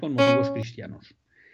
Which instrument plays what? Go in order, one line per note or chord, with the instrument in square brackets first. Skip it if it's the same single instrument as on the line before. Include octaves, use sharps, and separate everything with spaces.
[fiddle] C#4